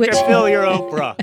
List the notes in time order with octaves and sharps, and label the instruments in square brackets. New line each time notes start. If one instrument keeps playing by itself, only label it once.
[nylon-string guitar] F4 C#5 E5 G5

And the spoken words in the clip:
which- Phil, your Oprah.